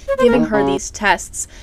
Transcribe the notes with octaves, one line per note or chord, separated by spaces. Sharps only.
C#5
C5
A#4
C#3
D#3
C#3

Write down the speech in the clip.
giving her these tests